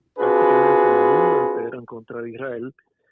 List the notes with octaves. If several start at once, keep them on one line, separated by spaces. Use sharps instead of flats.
C4 D4 F4 F#4 G#4 B4